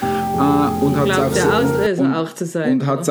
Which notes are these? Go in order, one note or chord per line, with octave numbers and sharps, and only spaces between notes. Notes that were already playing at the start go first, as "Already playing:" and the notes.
F1 G4
F2 G#4
F1 G#4
C#3
A4
F2 A#4
A4
A#4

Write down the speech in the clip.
Äh, und Und hat's glaubt, auf der Auslöser und, auch zu sein, Und hat es